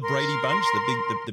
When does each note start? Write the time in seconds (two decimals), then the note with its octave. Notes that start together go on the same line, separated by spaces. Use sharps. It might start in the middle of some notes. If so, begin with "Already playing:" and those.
0.02 A#4 C6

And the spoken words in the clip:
Brady bunch, the big the, the